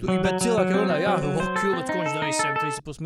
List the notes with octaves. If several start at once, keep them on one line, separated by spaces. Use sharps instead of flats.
F#3
F#3
F#3
F#3
C4
C4
F#3
F#3
C5
A4
C4
D#4
A4
D#4
A4
A4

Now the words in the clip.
Tu, bet cilvēki jau runā, jā, oh, Kubans, ko viņš darīs ar saviem 3,5